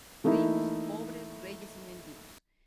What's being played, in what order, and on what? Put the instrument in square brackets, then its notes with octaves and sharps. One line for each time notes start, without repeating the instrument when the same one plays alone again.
[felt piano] E3 A3 A#3 D#4 E4